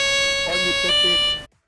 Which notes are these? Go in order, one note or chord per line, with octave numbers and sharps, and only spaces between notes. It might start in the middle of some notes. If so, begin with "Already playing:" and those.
Already playing: C#5
C#5
D5